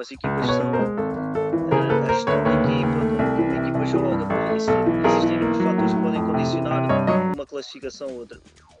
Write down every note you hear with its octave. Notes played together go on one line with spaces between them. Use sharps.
C#2
B2
B4 C#5
B2
A#4 C5
G#3
G#1 A4
G#1
G#1 A4
E3
C#3 G#4 A#4
A#3 A4 B4
A#3 A#4 C5
D2 B4 C#5
D#2 B4 C#5
C#3
D#2
A3
C2
E3
C3
C2
E3 G#4
G2
A1 A4
A3
B1 A4
E3
B1 G#4 A#4
E3
A#3
F#3
A2
A2
F2
C3
E3
C3
G2 C#5 D#5
F#3 C#5 D#5